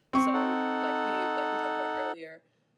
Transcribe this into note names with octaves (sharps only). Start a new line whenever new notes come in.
C4 C#6
D#4 A4 F#5